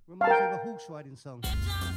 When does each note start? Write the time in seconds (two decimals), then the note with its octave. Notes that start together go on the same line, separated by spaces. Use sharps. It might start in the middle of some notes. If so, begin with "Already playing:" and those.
0.21 F5
0.24 A5
0.27 A#4
0.30 G5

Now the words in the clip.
Reminds me of a horse riding song.